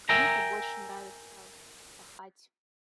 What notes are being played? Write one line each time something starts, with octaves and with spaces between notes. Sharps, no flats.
A#4 E5 G5 G#5 A#5